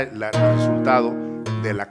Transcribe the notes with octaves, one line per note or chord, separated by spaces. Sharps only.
A#2 D#3 D#4
A2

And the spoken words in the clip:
el resultado de la